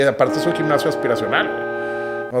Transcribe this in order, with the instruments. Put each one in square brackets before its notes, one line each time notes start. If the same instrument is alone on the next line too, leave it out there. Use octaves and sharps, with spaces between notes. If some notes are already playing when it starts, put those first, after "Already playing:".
[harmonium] A#2 G#4 G5 [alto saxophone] D#4